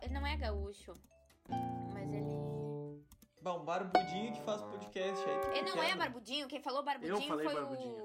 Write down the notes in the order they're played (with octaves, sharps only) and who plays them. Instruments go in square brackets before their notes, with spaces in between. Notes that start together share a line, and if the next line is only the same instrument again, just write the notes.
[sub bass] D2
[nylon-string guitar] F2 A#2 G5
[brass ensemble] D3
[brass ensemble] E2 B2 D3 [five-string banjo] F#5
[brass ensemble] G#2
G4 C#5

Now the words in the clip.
Ele não é gaúcho. Mas ele. Um barbudinho que faz podcast. Aí Ele não quebra. é barbudinho, quem falou barbudinho Eu falei foi barbudinho.